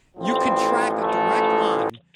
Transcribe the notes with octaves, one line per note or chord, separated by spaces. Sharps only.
A1 A2 F3 C4
A3